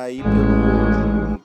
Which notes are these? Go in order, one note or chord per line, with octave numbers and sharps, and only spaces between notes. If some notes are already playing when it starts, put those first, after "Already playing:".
A1 G#3